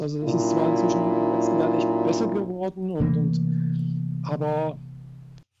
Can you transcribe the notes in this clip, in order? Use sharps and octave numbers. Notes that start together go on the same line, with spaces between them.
A#2 F#3 C#4 D4 E4
C3 E3 A3 A#3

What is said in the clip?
Also es ist zwar inzwischen in den letzten Jahren echt besser geworden und, und aber